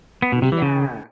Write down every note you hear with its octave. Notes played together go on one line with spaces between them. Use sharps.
B3
B2
C3
E3
C#3